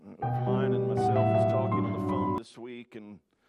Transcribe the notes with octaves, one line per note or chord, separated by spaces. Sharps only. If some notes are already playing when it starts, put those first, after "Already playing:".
B2 G5
G3
G3
A2 F#5
E5
F#3
E5
F#3
G2 C6
F#3
B5
F#3